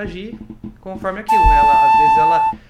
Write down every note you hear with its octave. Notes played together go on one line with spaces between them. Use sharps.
A5